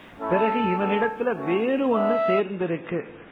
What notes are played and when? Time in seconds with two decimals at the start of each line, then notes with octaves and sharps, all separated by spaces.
0.19 A3 C#4 E4 A4
0.77 G#3 B3 D4 A4
1.35 A3 C#4 F#4
1.92 G#3 B3 D4 E5